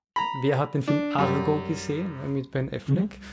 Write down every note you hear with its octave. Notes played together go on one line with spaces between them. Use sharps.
A#5 B5
D4
F#2 G3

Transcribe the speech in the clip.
wer hat den Film Argo gesehen ja, mit Ben Affleck?